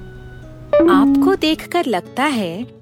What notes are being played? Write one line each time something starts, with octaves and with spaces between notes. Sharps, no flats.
D5
E4
F4
C#4